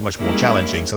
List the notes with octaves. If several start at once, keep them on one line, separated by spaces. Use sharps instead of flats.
G3 G#3 A#3 C#4 D#4 E4